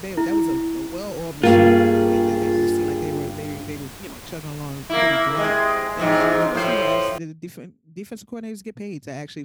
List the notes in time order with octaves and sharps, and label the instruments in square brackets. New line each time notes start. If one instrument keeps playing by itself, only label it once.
[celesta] E4
[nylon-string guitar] G2 A#3 [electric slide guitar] F4 G#4
[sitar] A#3 E4
C3 G#3
E2 G#2 C3
A2 F3 C5